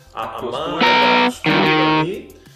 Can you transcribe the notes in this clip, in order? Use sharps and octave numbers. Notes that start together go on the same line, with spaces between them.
B3 B4 A#5
G2 D#3
D#3